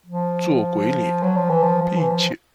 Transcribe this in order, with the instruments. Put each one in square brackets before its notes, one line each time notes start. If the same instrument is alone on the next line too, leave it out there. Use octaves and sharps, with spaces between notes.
[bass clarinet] F3
F#3
F3
E3
F3
F3
E3
F3